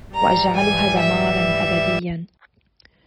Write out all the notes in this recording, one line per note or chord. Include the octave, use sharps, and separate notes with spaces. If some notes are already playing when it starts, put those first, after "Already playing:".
G#2 E3 G3 A#5
G#5
E5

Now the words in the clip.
وأجعلها دمارا أبديا.